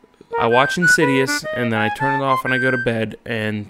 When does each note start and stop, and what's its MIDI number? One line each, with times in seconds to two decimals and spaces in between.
0.32 0.46 70
0.50 0.74 91
0.81 0.94 90
1.01 1.24 71
1.27 1.37 62
1.43 1.67 75
1.74 1.93 80
1.99 2.17 81
2.27 2.40 84
2.45 2.82 91